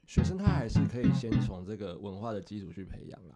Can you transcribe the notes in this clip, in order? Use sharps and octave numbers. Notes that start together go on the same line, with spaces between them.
F2 C3 D#3 G#3
E2 C#3 E3
G#2 E3 G#3
C3 F3 G#3 C4
B2 G#3 B3 D4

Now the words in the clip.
学生他还是可以先从这个文化的基础去培养啦。